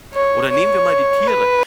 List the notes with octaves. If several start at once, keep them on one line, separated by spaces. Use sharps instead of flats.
C#5
C#5
B4